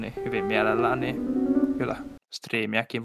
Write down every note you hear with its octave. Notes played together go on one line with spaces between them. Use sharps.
G4
G4
F4
F#4
F4
D#4
D4
A#3
B3
C4
F#4
C#4
D4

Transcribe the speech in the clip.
niin hyvin mielellään, niin kyllä striimiäkin